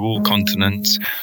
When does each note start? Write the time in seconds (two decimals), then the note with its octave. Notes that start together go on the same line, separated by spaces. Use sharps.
0.15 G#3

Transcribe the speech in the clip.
all continents